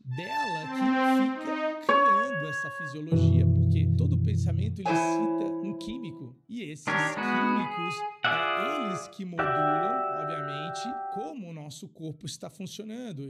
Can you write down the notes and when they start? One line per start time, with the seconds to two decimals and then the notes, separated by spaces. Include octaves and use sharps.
0.11 A5
0.61 C4
1.35 D#4
1.89 C#5
3.12 F#2 B2 D#3 E3
4.85 E3 E4 G#4 C5 C#5 G#5
6.87 D#3 D4 G4 A#4 C#5
7.17 G#3 B3 F#4
7.60 G#4
8.25 F4 G#4 D5 E5 F#5
9.39 F#4 G4 D5 E5